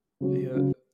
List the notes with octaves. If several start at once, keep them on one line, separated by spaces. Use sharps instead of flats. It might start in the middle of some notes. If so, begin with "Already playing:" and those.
C#3 F#3 C#4 F#4
C#3 F#3 C#4 F#4